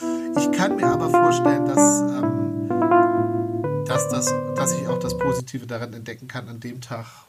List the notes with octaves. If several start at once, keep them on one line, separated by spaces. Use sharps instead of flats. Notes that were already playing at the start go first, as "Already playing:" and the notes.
Already playing: B3 E4
B3 D4
G4
B2 F4
F4
B2
D4
G3 D4
A2 E4
B3 F4
E4
F4
A2
D3 B4
C5
D5
B3
C5
F3 C5
B4
D2
B4